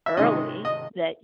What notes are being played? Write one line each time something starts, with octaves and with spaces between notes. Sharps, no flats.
E5
C3 D#3 G#3 C#4 D#5
D#5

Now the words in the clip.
early that